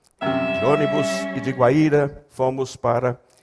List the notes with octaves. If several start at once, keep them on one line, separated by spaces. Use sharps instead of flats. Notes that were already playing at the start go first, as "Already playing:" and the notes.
F#2 C3 G3 C#4 E5